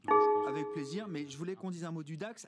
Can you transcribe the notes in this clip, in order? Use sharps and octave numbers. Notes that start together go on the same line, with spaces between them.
D#4 G#4